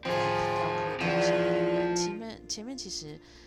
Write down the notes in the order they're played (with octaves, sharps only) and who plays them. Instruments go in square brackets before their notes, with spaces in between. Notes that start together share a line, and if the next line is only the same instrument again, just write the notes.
[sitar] F3 [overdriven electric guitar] C4 G#4
[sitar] E2 [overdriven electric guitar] F3